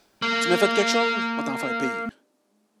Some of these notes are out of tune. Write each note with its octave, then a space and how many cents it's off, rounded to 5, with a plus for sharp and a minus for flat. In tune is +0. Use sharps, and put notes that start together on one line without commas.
A#3 -20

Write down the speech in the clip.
Tu m'as fait quelque chose, moi t'en faire pire.